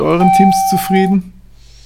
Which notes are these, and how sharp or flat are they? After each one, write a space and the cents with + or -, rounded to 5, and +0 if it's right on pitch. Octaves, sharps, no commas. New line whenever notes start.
G5 -15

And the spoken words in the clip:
euren Teams zufrieden?